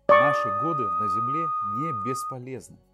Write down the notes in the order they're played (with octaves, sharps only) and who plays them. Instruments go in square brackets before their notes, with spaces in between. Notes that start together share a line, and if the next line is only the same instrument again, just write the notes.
[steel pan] D5 C#6 [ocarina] D#6